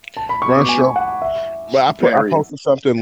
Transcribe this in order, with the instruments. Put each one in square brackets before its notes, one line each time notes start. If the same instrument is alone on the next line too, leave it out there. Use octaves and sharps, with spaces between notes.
[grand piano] A5
B5
C#6
D6
G#5
F#5
E5